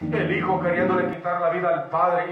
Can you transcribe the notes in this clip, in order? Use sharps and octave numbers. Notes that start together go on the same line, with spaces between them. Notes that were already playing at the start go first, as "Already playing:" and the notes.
F2 D#3 A#3 D4
A#2 G3 C4 D#4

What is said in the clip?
El hijo queriéndole quitar la vida al padre.